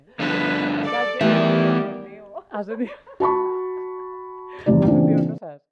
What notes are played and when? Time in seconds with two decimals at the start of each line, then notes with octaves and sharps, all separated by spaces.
0.19 G2 D3 F3 B3 B4
0.83 A4 D5
1.21 D#3 E3 G3 A3 B3 G4 E5
3.20 F#4 A5 B5 C#6
4.66 E2 C3 D#3 G3 D5
4.85 A#2 C#3 E3 C4 D4